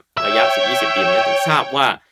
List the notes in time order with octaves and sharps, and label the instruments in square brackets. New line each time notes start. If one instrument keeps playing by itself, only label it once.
[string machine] C#5 G5 [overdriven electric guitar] E5